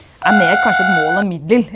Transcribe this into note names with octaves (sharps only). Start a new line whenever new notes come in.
F5 F#5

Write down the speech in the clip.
er mer kanskje et mål enn middel.